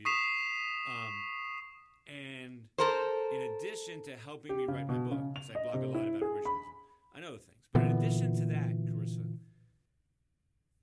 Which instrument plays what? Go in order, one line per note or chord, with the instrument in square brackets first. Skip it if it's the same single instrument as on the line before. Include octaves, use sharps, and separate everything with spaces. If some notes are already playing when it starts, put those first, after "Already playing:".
[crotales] C#6 D#6 B6 C7 E7 F7
[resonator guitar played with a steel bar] A4 A#4 C5
[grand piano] G4
C#3
B2
C#3
F7
D#5
C3
E4
G#4
B5
[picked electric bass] A#2 D3 E3 B3